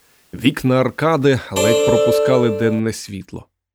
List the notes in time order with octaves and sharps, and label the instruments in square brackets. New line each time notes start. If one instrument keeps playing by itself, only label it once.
[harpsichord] D4 C5 D5 [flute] A4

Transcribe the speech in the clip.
Вікна аркади ледь пропускали денне світло.